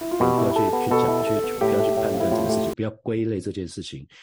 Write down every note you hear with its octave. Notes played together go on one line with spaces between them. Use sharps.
E4
F4
B2 G4
E4
A4
B3
B2 A4
E4
A4
B3
A2 G4
A3
A2
F3
E4
A2 F4
A3 G4